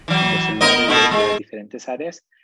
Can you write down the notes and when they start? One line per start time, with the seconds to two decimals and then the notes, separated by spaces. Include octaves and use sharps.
0.08 E3 F#3
0.61 B3 A#4 D#5
0.88 B2 A3 E4
1.11 G#3